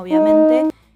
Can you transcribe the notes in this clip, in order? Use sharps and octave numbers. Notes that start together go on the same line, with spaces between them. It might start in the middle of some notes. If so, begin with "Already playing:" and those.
D#4